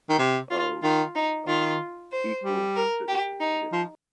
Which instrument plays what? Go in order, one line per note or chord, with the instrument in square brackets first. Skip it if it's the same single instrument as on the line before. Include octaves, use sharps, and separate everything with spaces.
[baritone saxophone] D#3
C3
[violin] F4
[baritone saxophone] D#3 [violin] F4
[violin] D#4
[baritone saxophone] D#3 [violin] F4
[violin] C5
[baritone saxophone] G3
[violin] A#4
G4
D#4
[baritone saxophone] F3